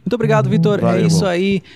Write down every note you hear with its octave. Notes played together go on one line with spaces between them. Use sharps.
D3
C3
E3
F3
E3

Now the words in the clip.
Muito obrigado, Vitor. É isso aí.